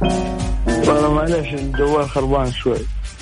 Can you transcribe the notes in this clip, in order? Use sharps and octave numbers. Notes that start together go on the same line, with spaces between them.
G#1 F#3 F5 D#7 G7
B1 A#2 E3 E4 A6
G6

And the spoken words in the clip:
والله معلش الجوال خربان شوي.